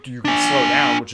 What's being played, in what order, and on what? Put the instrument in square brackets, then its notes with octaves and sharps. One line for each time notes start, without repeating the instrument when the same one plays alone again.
[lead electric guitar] D4 G#5